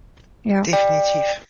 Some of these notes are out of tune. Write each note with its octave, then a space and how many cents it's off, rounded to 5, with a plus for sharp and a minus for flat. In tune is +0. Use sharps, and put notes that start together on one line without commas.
D5 +20 G5 +15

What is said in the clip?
Ja. Definitiv.